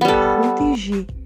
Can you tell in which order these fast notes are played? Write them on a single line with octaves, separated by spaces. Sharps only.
B3 G3 A4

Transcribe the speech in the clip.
protéger,